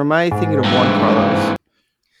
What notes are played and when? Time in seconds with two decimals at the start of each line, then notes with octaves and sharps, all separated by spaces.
0.31 G#2
0.65 G2 E3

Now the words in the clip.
am I thinking of Juan Carlos?